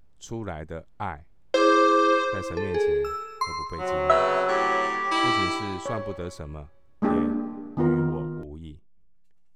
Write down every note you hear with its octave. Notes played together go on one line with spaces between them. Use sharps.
E4 G#4 C5 D6
A4
G#4
E6
C6
C3 F#3
C#3 B4 E5
A2 G4
G2 D#4 E4
C#5
G#3 A#3 D4 G4
D#3 B3 F4 A#4